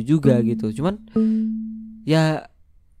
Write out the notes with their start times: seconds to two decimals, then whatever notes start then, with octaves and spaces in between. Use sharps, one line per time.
0.25 A3
1.16 A3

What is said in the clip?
juga gitu. Cuman ya